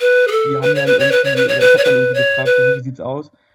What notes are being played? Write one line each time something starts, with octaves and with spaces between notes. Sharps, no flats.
B4
G#4
A4
B4
C#5
B4
C#5
B4
C#5
B4
C#5
B4
C#5
B4
C#5
B4